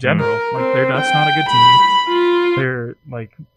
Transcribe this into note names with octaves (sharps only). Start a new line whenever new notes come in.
A#4
C4
G5
B5
F4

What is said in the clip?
general. Like they're just not a good team. They're like